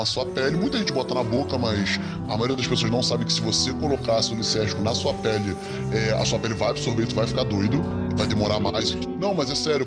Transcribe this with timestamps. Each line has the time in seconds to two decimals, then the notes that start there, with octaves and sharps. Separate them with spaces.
0.20 F#3
0.42 A3
0.64 F#3
0.86 E4
1.08 F#3
1.31 F#2
1.53 G2
1.75 G2
1.96 E3
2.19 C3
2.40 C3
2.62 E3
2.84 A2
3.07 E3
3.28 E3
3.51 E2
3.72 E1
3.94 B2
4.16 G3
4.38 D3
4.61 F#2
4.82 G3
5.05 G4
5.26 G4
5.48 G3
5.70 C2
5.92 G3
6.14 D3
6.36 D3
6.59 D3
6.81 B2
7.02 C2
7.25 A3
7.46 G1
7.68 F#2
7.90 G1
8.12 E2
8.34 A3
8.56 E2
8.78 F#3
9.00 C4
9.22 F#4
9.44 B3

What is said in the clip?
a sua pele. Muita gente bota na boca, mas a maioria das pessoas não sabe que se você colocar ácido lisérgico na sua pele, é, a sua pele vai absorver, tu vai ficar doido, vai demorar mais. Não, mas é sério,